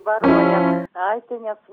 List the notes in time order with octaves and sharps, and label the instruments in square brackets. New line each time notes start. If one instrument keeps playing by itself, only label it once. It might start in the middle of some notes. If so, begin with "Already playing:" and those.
[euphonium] F3 [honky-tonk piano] C#4 E4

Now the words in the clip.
baroja aitiņas